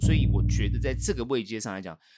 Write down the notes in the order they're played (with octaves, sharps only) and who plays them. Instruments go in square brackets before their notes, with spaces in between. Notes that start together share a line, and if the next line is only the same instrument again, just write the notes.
[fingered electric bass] A#1 G2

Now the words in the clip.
所以我觉得，在这个位阶上来讲，